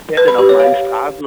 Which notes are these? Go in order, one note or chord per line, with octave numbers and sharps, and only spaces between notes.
B4
B5
G4
C#5
F5